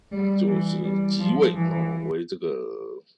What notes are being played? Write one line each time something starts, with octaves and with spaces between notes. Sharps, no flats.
G3
E3
G3
F3
E3